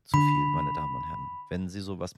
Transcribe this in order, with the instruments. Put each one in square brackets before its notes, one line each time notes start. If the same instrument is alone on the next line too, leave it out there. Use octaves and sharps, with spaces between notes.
[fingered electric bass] D3 [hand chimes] B5